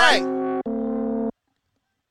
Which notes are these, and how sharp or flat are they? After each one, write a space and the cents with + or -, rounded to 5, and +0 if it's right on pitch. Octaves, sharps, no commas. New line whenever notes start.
C4 +20 F#4 +20
A3 +45 C4 +0